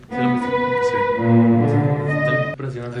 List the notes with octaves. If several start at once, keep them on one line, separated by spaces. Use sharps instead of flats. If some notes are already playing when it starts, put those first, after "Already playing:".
B3
B4
A#2
D3
D#5